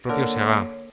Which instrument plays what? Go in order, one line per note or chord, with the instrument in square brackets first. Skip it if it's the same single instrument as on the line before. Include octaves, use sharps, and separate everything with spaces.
[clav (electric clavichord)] D3 [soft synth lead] A#3 [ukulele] A#4 [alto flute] C#5